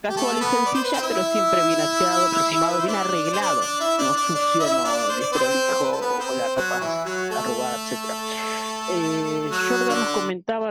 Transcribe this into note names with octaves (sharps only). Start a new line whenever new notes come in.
G4
A3 A4
A4
B3 B4
D5
C5
B4
C4 C5
E4 E5
B4
C5
D4 D5
D5
C5
D4 D5
D4 D5
E4 E5
D4 D5
D4 D5
D4 D5
E4 E5
D4 D5
C5
D5
C4 C5
B4
A4
B3 B4
C4 C5
F#3 F#4
E3 E4
F#3 F#4
A3 A4
F#3 F#4
D3 D4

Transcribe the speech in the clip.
casual y sencilla, pero siempre bien aseado, perfumado, bien arreglado, no sucio, no desprolijo, con las ropas arrugadas, etcétera. Eh, Jordan nos comentaba